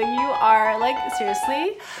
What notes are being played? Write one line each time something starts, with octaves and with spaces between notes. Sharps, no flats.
G#5
B5
G#5
A5
B5
A5
F#5
F#5
G#5
A5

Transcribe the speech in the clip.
You are like seriously